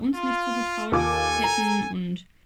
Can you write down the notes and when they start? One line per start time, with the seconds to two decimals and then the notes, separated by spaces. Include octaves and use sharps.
0.15 F4
0.92 D#2 F4 A4 G#5 D6
1.44 A#5